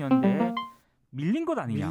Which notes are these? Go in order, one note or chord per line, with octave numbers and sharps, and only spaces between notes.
C4
G3
A#3
C6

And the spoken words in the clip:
연대에 밀린 것 아니냐.